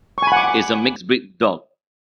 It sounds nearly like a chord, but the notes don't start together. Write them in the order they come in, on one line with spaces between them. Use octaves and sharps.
C#6 G#5 B5 F#5 D6